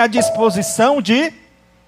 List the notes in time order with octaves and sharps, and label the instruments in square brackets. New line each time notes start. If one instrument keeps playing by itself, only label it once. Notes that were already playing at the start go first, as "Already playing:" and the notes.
[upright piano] E5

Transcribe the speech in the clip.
a disposição de